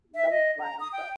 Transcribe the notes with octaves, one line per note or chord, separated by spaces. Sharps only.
E5
D#5
A#5
D#6
G5